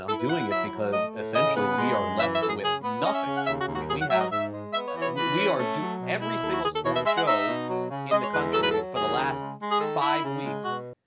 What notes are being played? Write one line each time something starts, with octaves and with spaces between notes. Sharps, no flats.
E4 A4
B4
E4 F#5
F#5
F#3 E5
F#3
A3 D#5
A2
C#3 D#5
B3
G#3
F#2
E3 E5
E5
F#2 A4
G#4
C#3 G#4
B3
C#4 D#5
E5
C#3
F#5
D#2 E5
F#4
D#2
F#4
F#3 G#4
F#5
F#3 E5
D#5
G#2 E5
G#3
B3 E5
C#5
E3
C#5
E3 B4
C#4
A3
F#3
B2
E4
D#2 A4
F#4
D#2 G#4
A4
B2 C#5
E5
G#3 E5
F#5
D#4 E5
B2
F#3
C#3
G#3 D#5
C#5
E2 B4
F#3 A4
B4
A4
F#3
D#2 G#4
C#3
G#3
G#3
G#4
D#3 A4
E4
C#3
G#3
B2 F#4